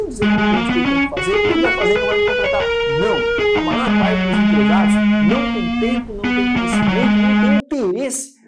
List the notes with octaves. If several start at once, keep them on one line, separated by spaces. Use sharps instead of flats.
G#3
G#3
A#3
B3
C#4
F#4
G#4
D#4
E4
F#4
G#4
B4
G#4
B4
C#5
A#4
G#4
D#4
A#3
G#3
F#3
G#3
A#3
B3
A#3
G#3
G#3
F#3
G#3